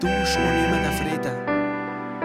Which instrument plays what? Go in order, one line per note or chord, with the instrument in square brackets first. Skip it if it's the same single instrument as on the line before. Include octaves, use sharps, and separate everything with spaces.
[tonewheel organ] C#2 E3 F#3 [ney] B4 [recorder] G5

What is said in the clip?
Tausch und nehme den Frieden.